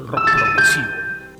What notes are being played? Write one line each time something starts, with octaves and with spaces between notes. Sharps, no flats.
E6
A6
D#7
D#7
G6